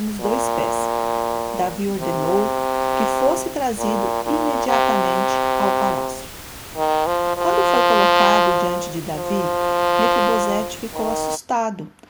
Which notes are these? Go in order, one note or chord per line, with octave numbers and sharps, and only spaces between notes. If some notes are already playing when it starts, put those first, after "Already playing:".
A#2
C3
A#2
A#2
C3
D#3
F3
F3
F3
D#3